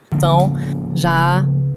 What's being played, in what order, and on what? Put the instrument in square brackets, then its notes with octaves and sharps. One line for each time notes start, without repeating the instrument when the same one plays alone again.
[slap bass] C#3 F3 A#3 B3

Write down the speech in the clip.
Então, já